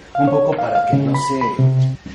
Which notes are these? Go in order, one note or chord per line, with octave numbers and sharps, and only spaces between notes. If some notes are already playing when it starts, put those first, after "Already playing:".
F5
C#5
F5
F5
C#3
B5
B5
C3